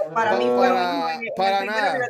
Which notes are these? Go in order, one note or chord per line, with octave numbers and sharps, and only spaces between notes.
D#3
E3
A#3
A#2
B2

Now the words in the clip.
para mí fue para, para nada.